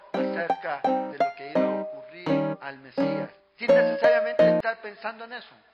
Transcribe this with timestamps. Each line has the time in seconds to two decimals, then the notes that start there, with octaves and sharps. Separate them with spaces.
0.14 G3 C4 D#4 G5
0.50 G5
0.84 G3 C4 D#4 G5
1.20 F5
1.55 G3 C4 D#4 D#5
2.26 D#3 G3 C#4
2.98 D#3 G3 C#4
3.68 F3 A#3 D#4 C#5
4.04 D#5
4.39 F3 A#3 D#4 D#5